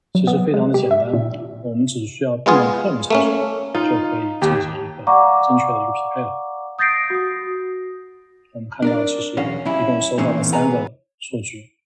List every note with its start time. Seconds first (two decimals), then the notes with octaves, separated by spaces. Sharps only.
0.15 F#3
0.27 B3
0.54 G#3
0.74 G4
0.91 E5
1.14 A#2
2.46 G#3 B3 F4 G#4
3.10 A3 A#3 C#4
3.75 D#4 F4
4.42 D#2 G4
5.07 D5 F5 F#5 A#5 C#6 D6
6.79 D#6 G6 A6 A#6 C7 D7
7.10 F#4 D#6
8.82 D4 A#4 D5
9.37 B1 E2 C#4 F#4 F5
9.65 C2 C#4 E4
10.18 A#2 E3 A#3 C4 C#4 D#4
10.52 C#2 G#3 B3 G#5 A#5